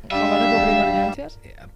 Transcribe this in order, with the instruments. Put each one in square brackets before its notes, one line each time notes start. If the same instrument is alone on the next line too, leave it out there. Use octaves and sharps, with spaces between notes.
[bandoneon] G3 [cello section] D4 [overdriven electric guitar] E5 [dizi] F5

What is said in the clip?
quan vas a cobrir emergències?